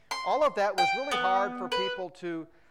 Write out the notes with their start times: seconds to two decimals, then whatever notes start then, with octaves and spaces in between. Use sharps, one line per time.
0.11 C6
0.78 G5
1.11 B3
1.72 B4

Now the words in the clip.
All of that was really hard for people to,